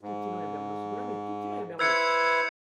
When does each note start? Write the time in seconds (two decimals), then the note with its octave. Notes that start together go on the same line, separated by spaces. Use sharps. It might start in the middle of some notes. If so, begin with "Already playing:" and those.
0.01 G#2
1.79 E4 B4 C5 E6 G#6 C#7